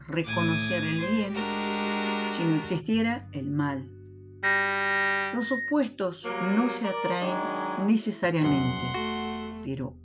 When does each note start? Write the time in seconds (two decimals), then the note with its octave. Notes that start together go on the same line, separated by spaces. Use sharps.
0.25 A2 G#5 D6 D#6
0.99 C5
1.33 G#3 D4 F#4 G4 A#4
4.44 G3 A#6
6.24 F#3 G3 A#3
6.84 A#4 D5
7.21 D#3 F#3 G#3 D4 G#5
8.41 A#1 F#2 F#5 C6
8.94 A3 F#4